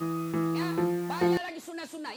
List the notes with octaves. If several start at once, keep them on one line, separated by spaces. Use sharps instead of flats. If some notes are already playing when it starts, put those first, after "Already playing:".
Already playing: E3 D#6
E3
F3
F3